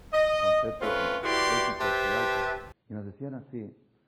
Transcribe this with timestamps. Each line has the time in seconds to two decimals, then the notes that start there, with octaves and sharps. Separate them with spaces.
0.13 D#5
0.81 A3 C4 C#4 F4 B4
1.23 E3 E4 F#4 G4 D5 C6
1.80 G4 B4 C5 E5 A5